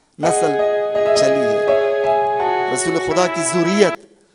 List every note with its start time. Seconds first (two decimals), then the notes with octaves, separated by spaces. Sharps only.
0.23 G#4 D#5 F#5
0.59 D#5
0.95 G#4 D#5
1.06 E5
1.16 D#5
1.67 C#5 E5
2.04 E5 G#5
2.39 F#4 F#5 A5
3.11 E4